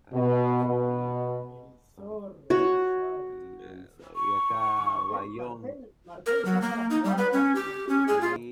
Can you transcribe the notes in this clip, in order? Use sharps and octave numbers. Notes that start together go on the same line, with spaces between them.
B2
B2
F#4 C#5
C#6
A#4
F#3
A#3
D#4
G3
B4
C#4
G4
C#4
G#4
F4